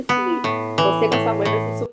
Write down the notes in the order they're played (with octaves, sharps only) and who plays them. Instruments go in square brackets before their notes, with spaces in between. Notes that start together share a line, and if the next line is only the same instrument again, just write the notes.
[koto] B3
A2
E3
A2
A2